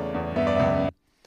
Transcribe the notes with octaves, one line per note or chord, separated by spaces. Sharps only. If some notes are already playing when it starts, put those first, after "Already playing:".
Already playing: E2 C#3 A3 C#5 D5
E2
B3 E5
D5
C#2 E5